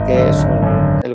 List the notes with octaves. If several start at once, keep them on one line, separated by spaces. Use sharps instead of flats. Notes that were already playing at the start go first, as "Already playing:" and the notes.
Already playing: G#1 D#5
F#2 D3
G#1
F#2 D3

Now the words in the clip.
qué es el